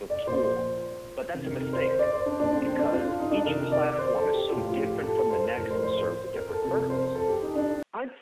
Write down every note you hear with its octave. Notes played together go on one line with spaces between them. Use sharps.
D5
A#2 F3 C5
C3 D#3
A#4
A#4
C5
C5
D5
C5
D4
A#2 F3 D4
C4
C4
D4
F4
F4
D#4
D4
C3 D#3 A#4
D5
C5
A4
G4
A2 F3 F4
F4
G4
A4
A4
C5
A#4
A2 F3 A#4
C5
C5
C5
A#4
A4
C3 F3 A4
A#4
C5
A4
G4
D#4
D4